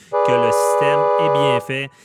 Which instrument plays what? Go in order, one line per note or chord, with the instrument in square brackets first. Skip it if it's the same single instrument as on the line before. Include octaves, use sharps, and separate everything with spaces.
[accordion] G#4 B4 D5